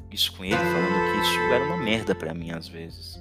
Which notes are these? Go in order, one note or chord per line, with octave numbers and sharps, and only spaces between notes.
F3 A4 B4 C5 B5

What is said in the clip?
isso com ele, falando que isso era uma merda para mim às vezes.